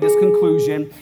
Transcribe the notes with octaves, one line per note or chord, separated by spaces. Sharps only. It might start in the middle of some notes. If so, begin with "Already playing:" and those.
G#4